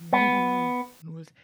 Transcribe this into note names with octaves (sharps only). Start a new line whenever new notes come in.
B3